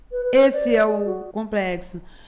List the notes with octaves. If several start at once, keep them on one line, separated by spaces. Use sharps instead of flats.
B4
B4
C5
D5
D5
G#4
F#4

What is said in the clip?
esse é o complexo.